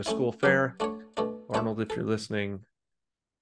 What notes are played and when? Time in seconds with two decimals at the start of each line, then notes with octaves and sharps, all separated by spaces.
0.06 A3 C#4 E4
0.43 F#3 B3 D4 G4
0.80 A3 D4 F#4 C#5
1.17 B2 A3 D4
1.54 A3 D4 A4 C#5 E5
1.90 A4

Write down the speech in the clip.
a school fair. Arnold, if you're listening,